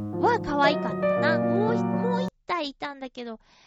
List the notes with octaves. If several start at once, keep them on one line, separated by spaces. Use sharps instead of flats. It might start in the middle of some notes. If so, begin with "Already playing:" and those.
Already playing: G#2
F3
F3
F#3 D#5
F#3
D5
A#2
A#2
F#3
F#3